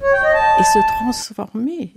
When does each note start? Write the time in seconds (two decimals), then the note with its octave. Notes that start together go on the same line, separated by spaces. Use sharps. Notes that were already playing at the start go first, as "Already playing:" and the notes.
0.02 C#5
0.13 G5
0.24 D#5
0.34 A5